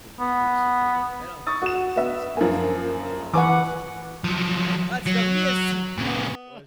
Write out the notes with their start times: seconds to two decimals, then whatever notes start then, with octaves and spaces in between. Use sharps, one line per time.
0.20 B3
1.47 C#6 D#6 A6
1.62 F#4 E7
1.96 B3 E5
2.37 F#2 F3 A#3 G#5
3.34 E3 B4 F#5 G#5 C#6 D6
4.24 F3 F#3
5.07 F#3
5.98 A#2 C#3